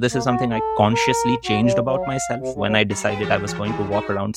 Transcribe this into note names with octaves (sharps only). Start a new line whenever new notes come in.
A#3
F#4
A4
A#4
F#4
G3
F#3
F5
C3
D3
F#3
F#3
B3 G#4 B4
E3 G4
E3
G#2 D#3 G3
D#4 F#4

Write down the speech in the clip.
this is something i consciously changed about myself when i decided i was going to walk around